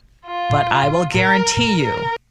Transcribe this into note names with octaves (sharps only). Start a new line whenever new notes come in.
F4
A#4
A#4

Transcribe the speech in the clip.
But I will guarantee you,